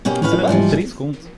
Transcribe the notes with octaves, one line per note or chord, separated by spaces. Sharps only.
B2 A#3 C#4 G4
A2 C#4 B4 F5
G#2 E3 F3 G3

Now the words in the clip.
Não sei, é é três contos.